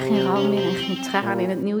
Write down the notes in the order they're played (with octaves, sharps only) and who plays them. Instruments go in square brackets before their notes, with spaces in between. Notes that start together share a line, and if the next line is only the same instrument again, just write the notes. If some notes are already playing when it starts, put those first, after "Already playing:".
Already playing: [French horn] C3
[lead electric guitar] C4
C#4
C4
[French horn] A#2